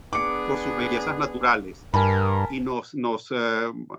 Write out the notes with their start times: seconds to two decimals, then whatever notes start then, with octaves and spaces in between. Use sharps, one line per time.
0.13 B3 D4 G#4 D6 C#7
1.94 G2 A#4 G#5 A5 B5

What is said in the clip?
por sus bellezas naturales. Y nos, nos eh,